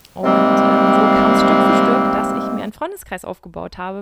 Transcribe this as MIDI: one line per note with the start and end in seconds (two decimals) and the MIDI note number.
0.24 2.67 48
0.24 2.67 51
0.24 2.67 55
0.24 2.67 56
0.24 2.67 58
0.24 2.67 60